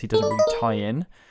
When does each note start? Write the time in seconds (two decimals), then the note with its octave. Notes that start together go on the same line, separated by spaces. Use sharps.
0.14 A4
0.22 D5
0.31 B5
0.39 D#5
0.47 A#4